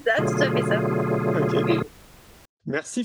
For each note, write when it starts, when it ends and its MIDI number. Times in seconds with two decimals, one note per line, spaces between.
0.18 1.82 47
0.18 1.82 50
0.18 1.82 54
0.18 1.82 57
0.18 1.82 65
0.18 1.82 68